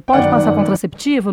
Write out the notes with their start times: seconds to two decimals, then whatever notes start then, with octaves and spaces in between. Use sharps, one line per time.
0.08 G5
0.13 G1 F#2 D#3 D5 F#5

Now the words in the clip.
Pode passar contraceptivo?